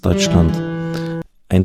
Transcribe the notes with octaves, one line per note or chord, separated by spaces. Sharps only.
G3
E3
D3
E3